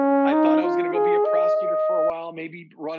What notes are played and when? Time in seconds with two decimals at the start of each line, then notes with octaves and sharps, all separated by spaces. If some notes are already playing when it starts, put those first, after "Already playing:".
Already playing: C#4
0.32 D#4
0.62 F4
0.94 G#4
1.25 D#5
1.56 D#5